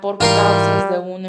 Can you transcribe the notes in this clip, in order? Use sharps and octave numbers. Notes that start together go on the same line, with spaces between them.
G#2 E3 G3 F4 A#4 C6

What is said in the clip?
por causas de una